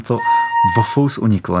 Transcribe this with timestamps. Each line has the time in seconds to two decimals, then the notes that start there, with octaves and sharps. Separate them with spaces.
0.19 A#5